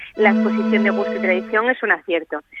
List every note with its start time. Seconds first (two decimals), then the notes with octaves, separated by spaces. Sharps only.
0.13 A3 B4 E5